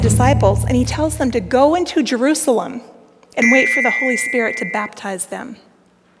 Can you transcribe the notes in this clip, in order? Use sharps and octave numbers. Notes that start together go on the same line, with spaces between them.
D1 E2 A2 G#3
B6 C7 D7